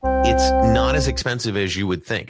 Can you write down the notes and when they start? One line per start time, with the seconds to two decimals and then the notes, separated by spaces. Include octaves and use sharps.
0.04 C2 C4 G5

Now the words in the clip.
it's not as expensive as you would think.